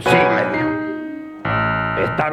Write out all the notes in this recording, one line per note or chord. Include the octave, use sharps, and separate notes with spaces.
B1 F#4 B4 C#5 G#5 D#7
D#4 C7
A1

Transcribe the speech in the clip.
sí, me dijo. Estar